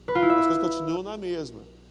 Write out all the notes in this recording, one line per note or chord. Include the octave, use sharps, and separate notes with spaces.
B4
F4
E4
E5